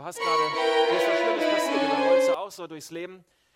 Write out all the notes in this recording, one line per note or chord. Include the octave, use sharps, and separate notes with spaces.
A#4 B5 C#6 C#7
E4 A#4 B4 G5
E4 F4 B4 C#5
D#4 E4 B4 B5
C#4 D4 A4 G#5
C5